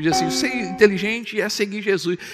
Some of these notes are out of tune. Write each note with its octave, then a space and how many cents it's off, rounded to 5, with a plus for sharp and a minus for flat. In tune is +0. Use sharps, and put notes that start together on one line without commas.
C4 +0 F#4 -10 F#5 +35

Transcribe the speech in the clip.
Eu dizia assim, ser inteligente é seguir Jesus.